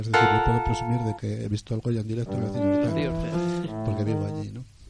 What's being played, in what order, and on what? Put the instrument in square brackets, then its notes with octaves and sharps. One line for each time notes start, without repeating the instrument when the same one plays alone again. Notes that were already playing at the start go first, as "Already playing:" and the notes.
[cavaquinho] F4 A4 A#4 F#5
[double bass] G2
D4
E3
F3
A2
D#3